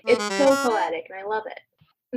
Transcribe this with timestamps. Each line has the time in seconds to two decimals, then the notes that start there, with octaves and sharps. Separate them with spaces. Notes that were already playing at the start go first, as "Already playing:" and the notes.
0.06 A3
0.18 G#3
0.30 G3
0.45 D4
0.50 C#4
0.69 E4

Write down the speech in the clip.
It's so poetic and I love it.